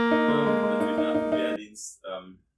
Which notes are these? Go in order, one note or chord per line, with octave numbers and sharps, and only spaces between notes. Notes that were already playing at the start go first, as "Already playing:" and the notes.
Already playing: A#3
D#4
D3
G#3
G#3
D#4
D#4
D#4
D#4